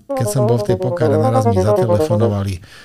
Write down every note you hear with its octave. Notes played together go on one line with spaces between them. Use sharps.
C#4
C4
G#3
G#3
A#3
G#3
F#3
F#3
F3
D#3
C#3
D#3
C4
C4
A#3
F#3
G#3
F#3
F3
D#3
F3
A#2